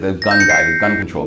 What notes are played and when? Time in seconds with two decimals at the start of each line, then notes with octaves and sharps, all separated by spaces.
0.22 A#6
0.31 G6
0.40 C#7
0.50 C7